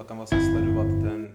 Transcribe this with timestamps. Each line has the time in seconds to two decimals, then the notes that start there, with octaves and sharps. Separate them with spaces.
0.32 G1 F2 C4 E4